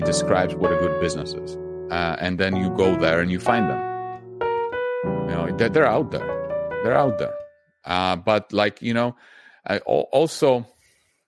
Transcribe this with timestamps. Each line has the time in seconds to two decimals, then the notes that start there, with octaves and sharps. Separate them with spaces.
0.01 E2 D3 F#3 D5
0.64 C#5
2.52 A#2 F#3 F#4
2.84 E4
3.46 F#4
4.41 A#4
4.72 B4
5.03 E2 C#3 G3
6.20 B4
6.29 C#5
6.50 D5
6.71 B4
6.92 D5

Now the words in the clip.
describes what a good business is uh, and then you go there and you find them you know they're, they're out there they're out there uh, but like you know I, also